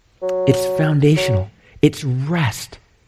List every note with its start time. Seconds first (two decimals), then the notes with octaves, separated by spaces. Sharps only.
0.22 F#3
1.17 F#3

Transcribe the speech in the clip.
it's foundational, it's rest,